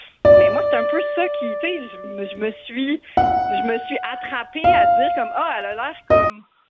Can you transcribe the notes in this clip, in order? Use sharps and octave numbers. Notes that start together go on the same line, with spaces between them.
D5
F#5
F5
D#5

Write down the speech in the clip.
Mais moi, c'est un peu ça qui, tu sais, je, me- je me suis, je me suis attrapée à dire comme, ah, elle a l'air comme